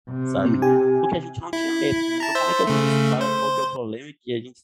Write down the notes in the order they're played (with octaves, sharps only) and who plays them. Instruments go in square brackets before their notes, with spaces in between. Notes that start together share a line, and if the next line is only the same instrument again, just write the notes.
[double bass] C3
[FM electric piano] G4 G#5
[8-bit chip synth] E4
A5 A#5
C5 E5
C#3 A3
C5